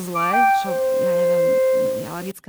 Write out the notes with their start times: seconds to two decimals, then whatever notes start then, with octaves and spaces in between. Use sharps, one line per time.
0.15 D6
0.33 G5
0.65 C5